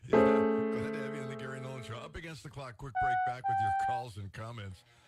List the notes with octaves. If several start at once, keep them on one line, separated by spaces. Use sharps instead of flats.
A3 C#4 G#4 C5
F#5
G5